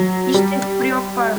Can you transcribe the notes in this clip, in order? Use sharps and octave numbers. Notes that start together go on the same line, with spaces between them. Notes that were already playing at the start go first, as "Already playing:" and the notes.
Already playing: F#3
G3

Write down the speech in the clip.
Isto tem que te preocupar,